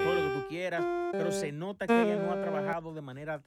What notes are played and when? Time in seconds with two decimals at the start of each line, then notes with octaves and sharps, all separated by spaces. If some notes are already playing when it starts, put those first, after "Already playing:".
Already playing: G4
0.78 F4
1.13 G3
1.89 A#3
2.04 G#3
2.17 G3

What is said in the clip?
todo lo que tú quieras, pero se nota que ella no ha trabajado de manera